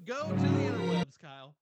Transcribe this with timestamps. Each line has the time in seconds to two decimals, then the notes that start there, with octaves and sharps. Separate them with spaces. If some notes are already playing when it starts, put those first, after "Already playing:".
0.18 G#2 C#3 F#3
0.65 F3 A#4 A#5 B6